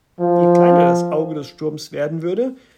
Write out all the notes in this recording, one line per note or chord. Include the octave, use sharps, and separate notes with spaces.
F3